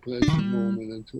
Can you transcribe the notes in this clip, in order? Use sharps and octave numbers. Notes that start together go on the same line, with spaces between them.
D4
C#3
D#3
G3